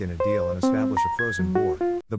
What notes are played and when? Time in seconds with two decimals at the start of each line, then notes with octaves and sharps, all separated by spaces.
0.20 C5
0.63 C4
0.97 A#5
1.19 G#6
1.39 F#3
1.55 F#4
1.81 F4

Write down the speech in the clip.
in a deal and establish a frozen board, the